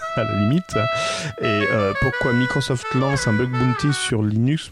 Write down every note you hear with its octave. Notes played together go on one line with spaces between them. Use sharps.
E5
E5
E5
C#5
D5
C#5
B4
A4
D5
C#5
B4
A4
A4
G4
F#4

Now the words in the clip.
à la limite. Et euh, pourquoi Microsoft lance un bug bounty sur Linux?